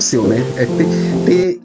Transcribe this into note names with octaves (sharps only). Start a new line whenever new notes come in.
C5
C3 A#4
F3 A3
C3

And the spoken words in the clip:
seu, né? É ter, ter